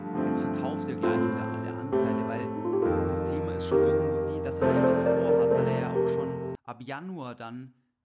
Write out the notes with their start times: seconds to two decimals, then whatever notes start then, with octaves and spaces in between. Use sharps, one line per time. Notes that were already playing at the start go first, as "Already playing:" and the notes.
Already playing: G2 D3 F3 A3
0.13 G2 D3 F3 A3 C4
1.03 A2 A3 C4 F4 A4
1.92 A2 A3 C4 G4
2.56 D#4
2.65 F4
2.73 G4
2.82 F2 D#3 A#3 F4 A4
3.72 F2 D#3 A#3 G4 A#4
4.61 C3 F3 A3 C4 A4 C5
4.76 D5
4.84 A4 C5
5.06 A#4 D5
5.29 A#4 D5
5.51 C3 F3 A3 C4 A4 C5
5.95 G4 A#4